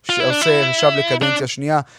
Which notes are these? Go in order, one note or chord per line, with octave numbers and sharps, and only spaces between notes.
F4
E4
D4
E4
D4